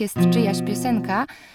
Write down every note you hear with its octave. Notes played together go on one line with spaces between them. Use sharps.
B2 F3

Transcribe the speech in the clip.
jest czyjaś piosenka,